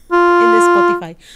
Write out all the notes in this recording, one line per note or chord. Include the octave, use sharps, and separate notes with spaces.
F4